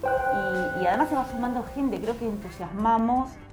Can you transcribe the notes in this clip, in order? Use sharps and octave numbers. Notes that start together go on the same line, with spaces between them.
C5 G5 F#6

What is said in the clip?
y, y además se va sumando gente, creo que entusiasmamos